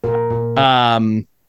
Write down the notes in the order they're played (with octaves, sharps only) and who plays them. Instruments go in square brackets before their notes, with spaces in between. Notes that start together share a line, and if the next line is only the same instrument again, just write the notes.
[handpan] A#2 A#4
A#2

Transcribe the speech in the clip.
um,